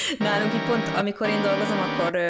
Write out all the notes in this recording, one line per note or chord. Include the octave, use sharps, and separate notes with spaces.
D#3 E3 G3 C#4 A#4
D#3 A#3 B3 C#4 D4 G4